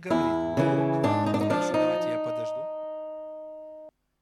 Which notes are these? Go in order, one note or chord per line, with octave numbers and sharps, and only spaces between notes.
E2 E4
C#3 E3
G#2 D4
D#4
D4
D#4
F3 D4
D#4